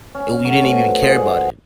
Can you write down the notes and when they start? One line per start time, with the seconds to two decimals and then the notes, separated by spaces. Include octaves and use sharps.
0.15 C#4
0.45 F#3 A3
0.63 B2 C5
1.02 D#4 F4 G#4 C5
1.16 G#4 D5 F#5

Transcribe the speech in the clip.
It, you didn't even care about it.